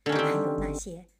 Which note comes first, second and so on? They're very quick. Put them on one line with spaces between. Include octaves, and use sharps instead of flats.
D3 C#4 D#3 G4 C4